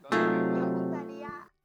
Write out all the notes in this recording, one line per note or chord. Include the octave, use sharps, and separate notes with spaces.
C3 F#3 A3 D#4 F4 G#4